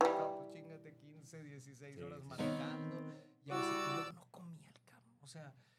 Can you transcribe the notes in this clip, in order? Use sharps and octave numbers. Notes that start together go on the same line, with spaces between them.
E3 G3
D#3 B3 C4 A#4 C#5
G3 E4 F#4 D5 E6